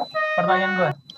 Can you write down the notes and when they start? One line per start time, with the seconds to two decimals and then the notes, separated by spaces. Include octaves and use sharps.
0.15 D#5
0.48 F#4